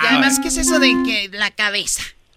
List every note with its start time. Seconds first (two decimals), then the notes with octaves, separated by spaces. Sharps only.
0.09 C4 C#4
0.67 F4